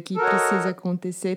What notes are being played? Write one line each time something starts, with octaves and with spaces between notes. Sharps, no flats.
F#4 A4 A#4 C#5 D#5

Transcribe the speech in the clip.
que precisa acontecer